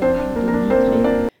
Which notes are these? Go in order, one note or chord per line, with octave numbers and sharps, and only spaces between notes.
C4 D4 C5
D4
A#3
A#4
D4
A#3 C4 C5
A#2
A#3 D4 D5